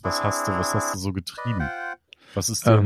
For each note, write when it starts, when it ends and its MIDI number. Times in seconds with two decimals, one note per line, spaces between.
0.04 0.93 60
0.04 0.93 62
0.04 0.93 64
0.04 0.93 68
1.37 1.58 71
1.37 1.58 74
1.37 1.58 75
1.60 1.93 65
1.60 1.93 72
1.60 1.93 78
1.60 1.93 79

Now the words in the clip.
Was hast du, was hast du so getrieben? Was ist dir in Ähm.